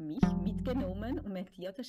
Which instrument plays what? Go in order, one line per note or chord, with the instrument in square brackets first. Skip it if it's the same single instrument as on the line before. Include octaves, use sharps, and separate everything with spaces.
[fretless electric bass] E1 F3 G3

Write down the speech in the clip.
mich mitgenommen und merkte, ja, das